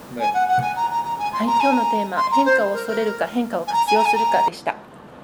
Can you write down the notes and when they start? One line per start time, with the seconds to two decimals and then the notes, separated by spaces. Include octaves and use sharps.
0.19 G#5
0.33 F#5
0.48 F#5
0.61 G#5
0.76 A#5
0.90 A#5
1.04 A#5
1.18 G#5
1.32 C6
1.47 A#5
1.60 G#5
1.72 A#5
2.16 C6
2.31 A#5
2.45 C5
2.73 A#4
2.87 A#4
3.67 G#5
3.72 A#5
3.86 G#5
3.96 A#5
4.05 G#5
4.14 A#5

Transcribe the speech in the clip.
思いますね。はい今日のテーマ変化を恐れるか変化を活用するかでした。